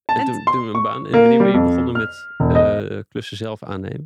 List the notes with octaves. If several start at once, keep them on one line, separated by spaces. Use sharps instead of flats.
A5
C6
C#6
A#3
G3
F2
F6
E1
D#5